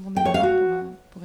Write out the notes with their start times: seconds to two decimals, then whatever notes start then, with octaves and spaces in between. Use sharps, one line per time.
0.16 G5
0.25 C#5
0.34 F5
0.43 F#4